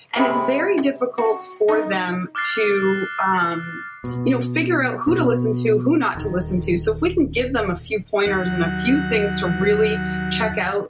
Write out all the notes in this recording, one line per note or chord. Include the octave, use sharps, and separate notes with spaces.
C3 G#3 B5
F#4
D#4
D6 F6 F#6 A6 C7
B2
B2
D#1 D#3
D#2 F#3 F#5